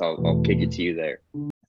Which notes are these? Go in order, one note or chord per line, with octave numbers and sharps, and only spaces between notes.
E2 B2 A3
D3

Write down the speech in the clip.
I'll, I'll kick it to you there.